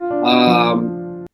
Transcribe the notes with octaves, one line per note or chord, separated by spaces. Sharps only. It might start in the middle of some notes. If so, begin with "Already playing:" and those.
Already playing: F4
D4
D4
F3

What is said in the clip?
Uh,